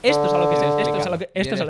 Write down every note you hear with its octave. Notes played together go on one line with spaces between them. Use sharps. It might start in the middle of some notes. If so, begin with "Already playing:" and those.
D3